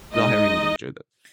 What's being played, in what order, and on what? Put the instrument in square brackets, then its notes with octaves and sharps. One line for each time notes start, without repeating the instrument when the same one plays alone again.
[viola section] G#3 D#4 D#5